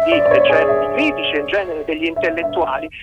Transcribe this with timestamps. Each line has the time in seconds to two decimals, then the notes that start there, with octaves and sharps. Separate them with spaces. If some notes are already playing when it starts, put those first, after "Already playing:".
Already playing: E5
0.12 D5
0.26 D5
0.31 C#5
0.49 G#4
0.68 E5
2.16 E5
2.43 E5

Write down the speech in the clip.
di eh, certi critici in genere degli intellettuali,